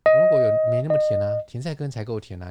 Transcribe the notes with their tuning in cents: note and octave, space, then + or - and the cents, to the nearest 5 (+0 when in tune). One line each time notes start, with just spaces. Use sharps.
D#5 +15
D#5 -25